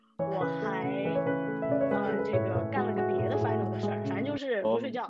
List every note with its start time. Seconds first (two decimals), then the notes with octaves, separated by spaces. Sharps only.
0.19 E3 C#5
0.40 C#3 B4
0.62 A3
0.83 C#3
1.05 E3 B4
1.15 C#5
1.26 C#3 B4
1.48 A3
1.62 E5
1.69 C#3 D5
1.81 C#5
1.91 G#3 B4
2.05 A4
2.12 G#3
2.19 B4
2.33 A2 C#5
2.55 A2 B4
2.76 G#3 F#4
2.97 G#3 F#4
3.18 A2 F#4
3.34 G#4
3.41 A2
3.48 F#4
3.61 G#3
3.83 G#3
4.04 C#3